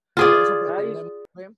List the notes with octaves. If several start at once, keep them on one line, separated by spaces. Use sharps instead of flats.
F4 G#4 D5